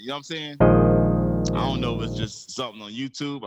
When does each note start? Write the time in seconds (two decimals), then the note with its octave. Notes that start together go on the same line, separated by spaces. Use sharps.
0.60 A#1 D#3 F3 G#3 D#5